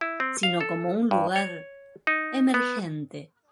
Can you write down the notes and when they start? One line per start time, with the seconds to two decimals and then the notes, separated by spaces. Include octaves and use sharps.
0.01 E4
0.20 C4
0.43 F5
0.61 A4
1.11 G2
1.36 C#5
2.07 D#4
2.54 B3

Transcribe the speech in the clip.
sino como un lugar emergente,